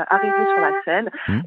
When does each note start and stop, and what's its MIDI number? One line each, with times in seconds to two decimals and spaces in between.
0.12 0.77 67